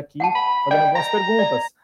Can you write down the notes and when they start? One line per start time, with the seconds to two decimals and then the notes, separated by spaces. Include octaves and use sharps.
0.20 F#5 G5 A5
0.35 B5
0.71 D5 D#5 G5
0.95 A#5
1.39 D5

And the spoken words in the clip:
aqui, fazendo algumas perguntas.